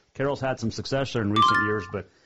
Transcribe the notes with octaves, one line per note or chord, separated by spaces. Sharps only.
D6
C6
F6
A6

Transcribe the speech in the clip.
Carroll's had some success there in recent years, but